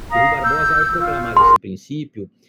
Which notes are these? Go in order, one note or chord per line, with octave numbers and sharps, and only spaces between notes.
F5 A#5 D#6
E6 G6
F4 C#6
F#4 G#4 A#4 C6